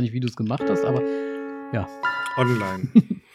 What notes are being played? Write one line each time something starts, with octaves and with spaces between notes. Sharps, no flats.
C#4 A4
B5 F6 A6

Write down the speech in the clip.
nicht, wie du es gemacht hast, aber ja. Online.